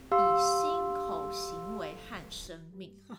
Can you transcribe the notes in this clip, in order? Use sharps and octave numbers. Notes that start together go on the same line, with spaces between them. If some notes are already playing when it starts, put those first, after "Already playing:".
G4 F5 C6 E6